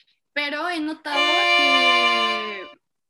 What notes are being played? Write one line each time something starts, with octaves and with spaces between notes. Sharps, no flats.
F4 D5